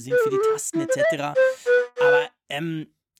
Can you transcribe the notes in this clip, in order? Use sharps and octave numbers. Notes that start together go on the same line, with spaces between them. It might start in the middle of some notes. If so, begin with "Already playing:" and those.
B4
A4
G4
A4
E4
C5
D5
E5
C5
B4
B4